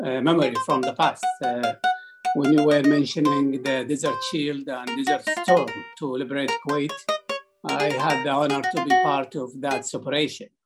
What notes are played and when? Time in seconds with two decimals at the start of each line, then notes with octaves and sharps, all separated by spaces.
0.42 G#4
0.55 C5
0.70 C5
0.83 F5
1.02 F5
1.23 F#5
1.43 F#5
1.63 F5
1.84 F#5
2.25 F#5
2.44 F5
2.58 F5
2.71 D#5
2.84 D#5
3.25 C5
3.66 A#4
4.06 C5
4.87 A#4
5.07 F#4
5.27 D#4
5.37 F4
5.48 F#4
5.57 G#4
5.68 A#4
6.48 A#4
6.69 C5
6.89 C#5
7.09 D#5
7.29 C#5
7.69 A#4
7.80 G#4
7.90 A#4
7.99 C5
8.10 A#4
8.50 G#4
8.64 F#4
8.77 F4
8.90 F#4
9.71 G#4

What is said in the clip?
uh, memory from the past uh, when you were mentioning the Desert Shield and Desert Storm to liberate Kuwait. I had the honor to be part of that operation